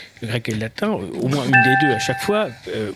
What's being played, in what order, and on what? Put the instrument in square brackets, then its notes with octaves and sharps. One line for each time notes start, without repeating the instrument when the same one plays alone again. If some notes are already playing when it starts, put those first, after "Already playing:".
[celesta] G5 G6 A6 E7